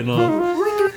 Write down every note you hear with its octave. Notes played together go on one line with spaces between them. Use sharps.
F4
D#4
F4
G#4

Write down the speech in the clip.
Genau.